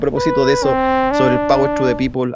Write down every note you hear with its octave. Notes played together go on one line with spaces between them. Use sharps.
B4
C4
D4